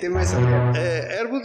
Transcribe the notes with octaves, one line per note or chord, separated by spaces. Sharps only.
E2
F#2
B2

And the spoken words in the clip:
tema es Adrián. Eh, Airbus